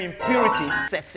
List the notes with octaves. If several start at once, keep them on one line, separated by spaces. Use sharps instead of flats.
A#4 C5 E5 A#5
B4 E5 A5 A#5 C6 C#6
F#6 G6 F7
G#5 C6 F#6 G#6 A#6